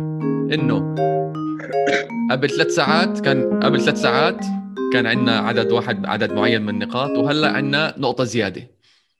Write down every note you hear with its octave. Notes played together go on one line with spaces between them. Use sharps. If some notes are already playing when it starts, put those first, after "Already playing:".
Already playing: D#3
A#3 C#4 G#4
D#3 C#4
G4 C#5 F5
D#4
G#4 C#5 F5
A#3
F4 G#4
G#3 A#3
F4 G#4 C5
G#3
A#3 F4
A#4 D#5
G3
C4 G4
G#3 C4
G4 A#4
G3
C4 F4 G#4 D#5
A#3
C#4 G#4 D#5
G#3 D#4